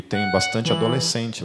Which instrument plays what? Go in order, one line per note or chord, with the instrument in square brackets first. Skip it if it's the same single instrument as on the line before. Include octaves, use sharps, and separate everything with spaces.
[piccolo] F#5
[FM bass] E3 [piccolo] F#7